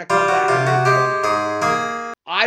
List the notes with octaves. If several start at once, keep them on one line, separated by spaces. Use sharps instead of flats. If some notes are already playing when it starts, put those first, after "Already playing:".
G3 F4
F#4
C3 F4
F#4
G#3 G4
G#2 G#4
A#3 G#4